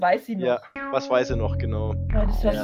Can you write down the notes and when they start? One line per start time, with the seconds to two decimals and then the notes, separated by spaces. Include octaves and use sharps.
0.76 C#4
1.30 F1
2.09 D#1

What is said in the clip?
weiß sie noch. Ja, was weiß er noch genau? Das war Ja.